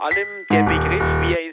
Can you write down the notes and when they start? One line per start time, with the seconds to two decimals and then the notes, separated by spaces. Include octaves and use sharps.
0.11 B6
0.50 G#2
0.66 D#1
1.00 D#1